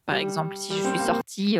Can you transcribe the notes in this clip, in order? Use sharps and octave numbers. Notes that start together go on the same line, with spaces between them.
G3
G3
C4
A#3